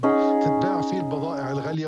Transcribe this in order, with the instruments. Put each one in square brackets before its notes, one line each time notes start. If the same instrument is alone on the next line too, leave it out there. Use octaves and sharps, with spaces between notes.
[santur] C#4 D#4 G#4 F#5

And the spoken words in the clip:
تتباع فيه البضائع الغالية